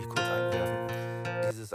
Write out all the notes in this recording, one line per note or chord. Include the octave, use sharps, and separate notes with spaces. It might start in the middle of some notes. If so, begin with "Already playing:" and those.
Already playing: A#2
F3 F4
A#2
A#2
F3